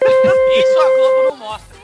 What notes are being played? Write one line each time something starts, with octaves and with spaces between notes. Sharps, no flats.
C5